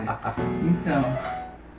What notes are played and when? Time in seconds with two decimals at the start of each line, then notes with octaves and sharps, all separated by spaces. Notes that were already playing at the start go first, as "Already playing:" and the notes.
0.37 E2 B2 F#3 A3
1.03 D#5
1.15 E5
1.25 F#5